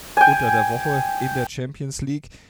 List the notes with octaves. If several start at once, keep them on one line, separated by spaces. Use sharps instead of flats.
G5 G#5